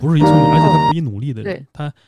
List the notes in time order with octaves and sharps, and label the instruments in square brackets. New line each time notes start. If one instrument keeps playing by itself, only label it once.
[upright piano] D#2 D#3 G3 A#3 D4 [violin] A#5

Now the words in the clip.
不是一聪明，而且哦他不是一努力的人，对他